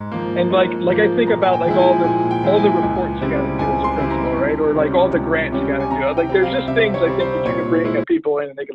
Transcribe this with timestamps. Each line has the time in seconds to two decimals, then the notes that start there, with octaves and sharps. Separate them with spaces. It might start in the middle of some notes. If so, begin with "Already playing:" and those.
Already playing: G#2
0.12 F3 A#3
0.50 G#2
0.89 F3 A#3
1.27 A#2 A#5
1.42 G#5
1.53 G5
1.66 F3 G#3 E4
1.79 G#5
2.04 A#2 G#5
2.31 G5
2.44 F3 G#3 E4
2.56 G#5
2.82 C#2
3.21 C#3 G3 C4 E4
3.59 C#2 G#5
3.84 C6
3.98 C#3 G3 C4 E4
4.10 A#5
4.37 C#2
4.75 C3 G3 C#4
5.13 C#2
5.52 C3 G3 C#4
5.80 G#5
5.91 C3 A#5
6.17 G5
6.29 G3 C4
6.43 F5
6.68 C3 E5
6.94 C#5
7.07 G3 C4
7.20 C5
7.45 A#2 C#5
7.84 G#3 E4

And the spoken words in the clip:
And like like I think about like all the all the reports you got to do as a principal, right? Or like all the grants you got to do. Like there's just things I think that you can bring people in and they can